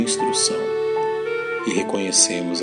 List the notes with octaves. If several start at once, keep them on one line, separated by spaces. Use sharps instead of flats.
G4
A4
A#4
A#4
F4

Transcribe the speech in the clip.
instrução e reconhecemos